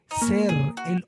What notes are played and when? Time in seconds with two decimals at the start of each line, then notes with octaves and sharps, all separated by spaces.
0.11 D#4
0.21 A#3 C#4
0.49 G#4
0.77 F#4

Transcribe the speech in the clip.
ser el